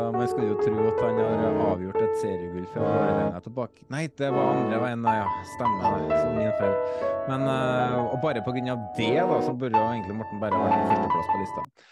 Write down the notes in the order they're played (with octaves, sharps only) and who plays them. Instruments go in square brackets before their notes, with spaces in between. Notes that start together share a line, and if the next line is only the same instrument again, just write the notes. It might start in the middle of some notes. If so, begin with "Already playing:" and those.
Already playing: [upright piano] G#4
F#4
A4
G#4
G#4
G#4
A4
B4
[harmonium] F#2 D#3 A3 D#4 G#4 [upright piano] A4
[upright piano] A4
[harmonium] G#2 D#3 G#3 C#4
A2 G#3 B3 F#4 A4
[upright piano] A5
B5
B5
[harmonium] D#2 D#3 A3 [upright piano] A5
[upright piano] E5
D#5
B4
C#5
[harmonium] D#2 D#3 A3 [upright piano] E5
[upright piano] D#5
F#5
G#5
[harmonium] D#3 F#3 B3 D#4
[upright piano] A5
[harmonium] G#2 F#3 A3 C#4 [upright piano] B5
[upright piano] A5
A5
B5
A5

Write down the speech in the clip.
man skulle jo tro at han har avgjort et seriegull for Vålerenga tilbake. Nei, det var andre veien, ja. Stemmer det. Så min feil. Men, uh, og bare pga. det, da, så burde jo egentlig Morten Berre vært den førsteplass på lista.